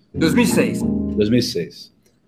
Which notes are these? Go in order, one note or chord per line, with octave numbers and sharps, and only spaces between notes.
F2 C#3 F#3 B3
A#2 F3 G#3 C#4
D#2 D#3 G#3 C#4